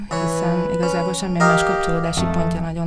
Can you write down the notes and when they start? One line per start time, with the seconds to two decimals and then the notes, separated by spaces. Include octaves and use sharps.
0.11 E3 B4 C#5
0.83 C#4
1.40 G4 A#4 D#5 F5
2.17 F2 A3